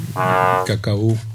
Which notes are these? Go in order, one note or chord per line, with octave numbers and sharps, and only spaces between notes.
F#2